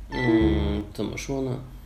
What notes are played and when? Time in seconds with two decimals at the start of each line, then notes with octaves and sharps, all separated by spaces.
0.12 A5 B6
0.28 E4
0.41 D2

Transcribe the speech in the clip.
嗯，怎么说呢？